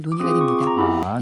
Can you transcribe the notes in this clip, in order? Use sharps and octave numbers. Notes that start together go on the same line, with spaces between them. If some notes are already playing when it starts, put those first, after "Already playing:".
D6
C4 F4 G#4 D#6
C#6
D6
A#5
B3 E4 G4 B5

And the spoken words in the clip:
논의가 됩니다. 아,